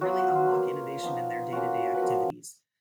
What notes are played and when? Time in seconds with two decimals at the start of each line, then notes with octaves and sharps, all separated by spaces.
0.01 F#3 B3 F4 F#4
0.19 F#4
0.35 F4
0.52 A#3 F4
1.02 F3 B3 D#4
1.52 A#3 C#4 F4 F#4
1.95 B4
2.02 F3 B3 F4 A#4